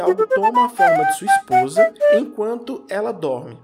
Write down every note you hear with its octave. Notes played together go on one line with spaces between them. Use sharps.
F#4
A4
C5
A5
B5
G5
E5
F#5
G5
G5
F#5
E5
D5